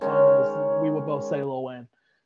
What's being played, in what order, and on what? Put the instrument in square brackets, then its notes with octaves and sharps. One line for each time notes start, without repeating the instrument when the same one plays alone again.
[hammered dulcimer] D#3 G#3 C#4 C#5